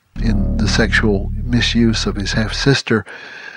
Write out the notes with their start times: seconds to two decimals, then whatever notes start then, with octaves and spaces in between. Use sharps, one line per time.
0.16 D1 G3